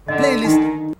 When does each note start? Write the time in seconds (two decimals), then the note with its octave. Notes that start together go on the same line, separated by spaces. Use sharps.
0.08 D3 D#5 F#5
0.44 D#3 D#4